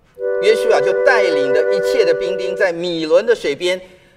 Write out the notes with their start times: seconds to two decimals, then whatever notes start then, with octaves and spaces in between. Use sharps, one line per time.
0.18 F4 G4 B4 D5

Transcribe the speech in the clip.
约书亚就带领的一切的兵丁在米伦的水边，